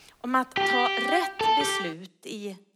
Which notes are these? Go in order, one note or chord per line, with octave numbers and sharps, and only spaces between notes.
G4
A4
G4